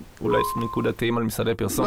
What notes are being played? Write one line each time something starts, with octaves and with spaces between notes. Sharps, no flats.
G#4
B5
C6